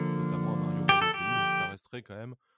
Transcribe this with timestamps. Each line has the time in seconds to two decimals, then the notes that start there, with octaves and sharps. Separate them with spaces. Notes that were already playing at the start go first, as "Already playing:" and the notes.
Already playing: D3 F3 A#3
0.89 G4
1.02 A4
1.14 G4